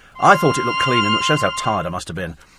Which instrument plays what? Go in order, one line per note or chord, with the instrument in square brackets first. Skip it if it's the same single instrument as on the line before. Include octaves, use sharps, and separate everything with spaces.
[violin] C6 F6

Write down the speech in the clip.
I thought it looked clean, and it shows how tired I must have been.